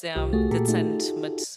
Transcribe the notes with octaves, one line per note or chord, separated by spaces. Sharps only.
C2 F4 G4
A3 F#4 G#4
A#2 G4 A4
A3 D#4 F4